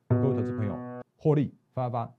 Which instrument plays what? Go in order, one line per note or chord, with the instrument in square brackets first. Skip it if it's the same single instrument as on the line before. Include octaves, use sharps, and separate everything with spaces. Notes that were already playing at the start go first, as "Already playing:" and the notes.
[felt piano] B2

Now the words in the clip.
各位投资朋友获利发发发！